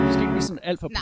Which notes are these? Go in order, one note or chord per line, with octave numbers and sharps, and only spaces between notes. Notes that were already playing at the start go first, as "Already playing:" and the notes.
Already playing: D2 C#3 F#3